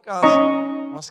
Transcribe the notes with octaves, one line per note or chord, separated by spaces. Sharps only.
C#4 D#4 D#5 A#5 C#6